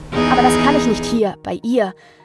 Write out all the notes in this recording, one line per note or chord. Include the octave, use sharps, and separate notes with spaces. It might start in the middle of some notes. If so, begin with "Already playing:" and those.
E2 D#4 G#4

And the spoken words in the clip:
Aber das kann ich nicht hier, bei ihr.